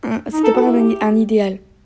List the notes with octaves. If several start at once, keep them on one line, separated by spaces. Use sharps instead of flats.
D#4
A4
F#4
E4
G4